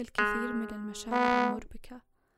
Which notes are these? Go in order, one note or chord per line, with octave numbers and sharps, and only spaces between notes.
G#3
B3